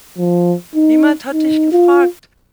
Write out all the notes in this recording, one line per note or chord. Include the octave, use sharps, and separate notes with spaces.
F3
D#4
D#4
F4